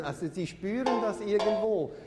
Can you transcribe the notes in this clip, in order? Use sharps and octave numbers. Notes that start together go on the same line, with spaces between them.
F4 A4 C5
F3 G#3 E4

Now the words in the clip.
also sie spüren das irgendwo,